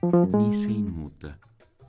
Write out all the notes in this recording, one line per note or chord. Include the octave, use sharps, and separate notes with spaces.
F3
F3
F#2
G#3